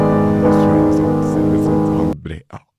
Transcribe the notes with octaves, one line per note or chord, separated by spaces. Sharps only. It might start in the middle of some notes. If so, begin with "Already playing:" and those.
Already playing: G#2 D#3 G#3 B3 D5
G#2
D#3 G#3 B3
G#2
D#3 G#3 B3
G#2
D#3 G#3 B3